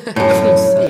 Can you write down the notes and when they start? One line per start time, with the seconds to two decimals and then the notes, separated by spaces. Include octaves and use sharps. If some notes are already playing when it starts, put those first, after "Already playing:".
0.16 F#2 A2 C#5